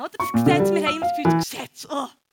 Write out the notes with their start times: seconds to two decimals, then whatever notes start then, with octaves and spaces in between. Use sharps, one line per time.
0.20 C#6
0.34 A#2
0.46 D3
0.60 G3
0.86 E6
1.02 F5
1.25 E3